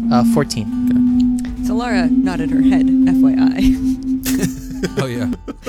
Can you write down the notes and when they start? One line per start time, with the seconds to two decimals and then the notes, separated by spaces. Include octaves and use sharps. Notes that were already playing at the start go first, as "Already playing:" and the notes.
Already playing: A#3
0.67 B3
1.57 B3
1.79 B3
2.02 C4
2.24 C#4
2.35 C#4
2.46 C4
5.16 B3